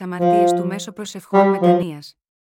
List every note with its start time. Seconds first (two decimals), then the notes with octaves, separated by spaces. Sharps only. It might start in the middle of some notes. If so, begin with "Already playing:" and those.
0.19 F3
1.34 G3
1.62 F3